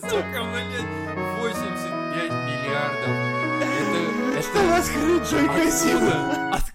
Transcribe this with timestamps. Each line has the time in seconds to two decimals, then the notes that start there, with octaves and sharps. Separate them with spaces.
0.03 F#2 G#4
0.12 F#4
0.22 G#4
0.41 F#2 G#4
0.78 D#3 A4
1.06 D#5
1.16 F#3 C#5
1.54 E2 D#5
1.92 E4
2.29 B2 D#5
2.67 A3 C#5
3.05 B2
3.43 D#4
3.81 G#3
4.18 B3
4.32 A4
4.43 B4
4.56 D#2 C#5
4.94 A3 D#5
5.32 C#3 E5
5.69 E3 F#5
5.80 E5
5.91 F#5
6.08 C#3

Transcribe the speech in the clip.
Сука, блядь, 85 миллиардов. Это, Что это... вас крыт, Джой Казино? Откуда?